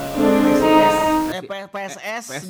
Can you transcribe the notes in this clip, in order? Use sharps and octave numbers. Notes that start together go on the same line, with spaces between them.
D3 G#3 C4 D4
D#4